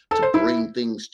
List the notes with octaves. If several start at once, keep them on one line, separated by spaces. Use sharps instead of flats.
A4
C5
E4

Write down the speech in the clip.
to bring things